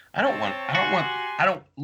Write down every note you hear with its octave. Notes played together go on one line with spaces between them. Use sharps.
C4 C#5 A5
F#4 G4 G#5 C6